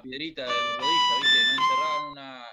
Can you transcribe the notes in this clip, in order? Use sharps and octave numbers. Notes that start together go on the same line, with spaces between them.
D5
B5
A6
C6